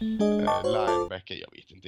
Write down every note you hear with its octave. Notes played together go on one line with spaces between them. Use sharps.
A3
G#3 D4 G#4 D#5
D#5 G5 A5 C#6 D6
F#4 C5 C#5
F4 A4 C5 A5 D6